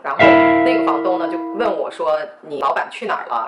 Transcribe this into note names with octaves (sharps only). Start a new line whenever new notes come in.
E4 G4 A#4 E5 F5